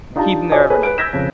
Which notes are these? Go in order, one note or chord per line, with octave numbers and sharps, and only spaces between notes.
D4 D#4 F4 G4 A5 A#5
F#4 C5 C#5 D#5 G#5 D6
G#4 A4 B4 C#5 G#5
B4 F#6 D7
E6 G6 G#6 A#6 B6 E7
F2 C#3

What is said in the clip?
They keep him there overnight.